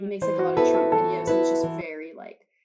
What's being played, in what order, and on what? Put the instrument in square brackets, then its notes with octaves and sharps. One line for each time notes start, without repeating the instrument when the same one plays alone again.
[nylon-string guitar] E3 [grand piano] C5
[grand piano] F#4
[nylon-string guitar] B3 E4 B4 [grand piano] A4
[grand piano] A4
[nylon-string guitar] E3 [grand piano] A4
[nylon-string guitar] B3 E4 B4
E3